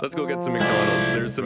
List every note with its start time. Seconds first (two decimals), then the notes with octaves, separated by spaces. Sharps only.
0.13 F3
0.60 C2 G#3 A3 E4 D5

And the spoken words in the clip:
Let's go get some McDonald's. There's some.